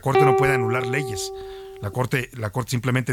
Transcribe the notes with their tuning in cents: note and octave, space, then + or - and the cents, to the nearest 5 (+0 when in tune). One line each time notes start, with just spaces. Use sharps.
G4 -25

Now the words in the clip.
Corte no puede anular leyes. La Corte, la Corte simplemente